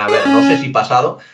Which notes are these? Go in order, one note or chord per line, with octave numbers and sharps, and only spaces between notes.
G#4
D5
C#5
C#4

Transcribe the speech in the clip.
haber, no sé si pasado,